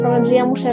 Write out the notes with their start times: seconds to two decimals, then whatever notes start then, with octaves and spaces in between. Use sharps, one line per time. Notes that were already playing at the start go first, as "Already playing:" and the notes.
Already playing: C#3 F3 G#3 A#4